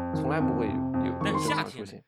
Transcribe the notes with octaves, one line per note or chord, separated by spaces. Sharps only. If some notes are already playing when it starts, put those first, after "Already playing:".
Already playing: F2
D#3
F2
C3
F2
D#3 C#6
C6
B5